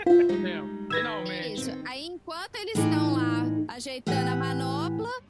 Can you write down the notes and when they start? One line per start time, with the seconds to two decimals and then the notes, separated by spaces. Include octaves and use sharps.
0.06 F4 C5 E5
0.29 G3 G#3 D#4
0.90 D#3 B4 E6 G#6 A#6
1.57 D#3 C4
2.75 A2 E3 D#4 G#4 D5
4.07 A2 E3 G4 F#5 G#5